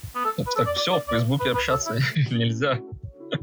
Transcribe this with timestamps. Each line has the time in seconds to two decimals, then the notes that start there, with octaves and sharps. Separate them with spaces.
0.15 B3
0.25 A4
0.47 B4
0.56 A4
0.66 D5
0.77 D5
0.92 D5
1.08 D5
1.40 B4
1.54 B4
1.71 A4
1.86 E4